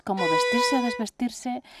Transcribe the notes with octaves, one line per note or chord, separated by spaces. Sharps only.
B4 B5